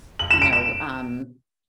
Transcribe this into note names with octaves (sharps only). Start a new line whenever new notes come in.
F#7
E7
D7
E7